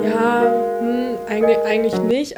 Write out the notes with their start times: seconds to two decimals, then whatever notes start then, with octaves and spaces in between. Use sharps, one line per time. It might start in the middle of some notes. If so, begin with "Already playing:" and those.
Already playing: G#3 A#3 B3 D#4
0.39 F#4 A#4 F5
1.41 A#4 D#5 G#5
1.93 F#3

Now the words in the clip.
Ja, hm, eigentlich, eigentlich nicht.